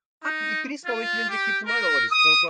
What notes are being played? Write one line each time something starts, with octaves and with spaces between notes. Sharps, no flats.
D#4
F4
G4
A#4
D#6